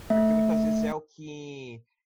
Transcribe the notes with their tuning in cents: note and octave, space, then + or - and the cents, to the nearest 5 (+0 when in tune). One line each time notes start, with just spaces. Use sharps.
A3 +0 E5 -15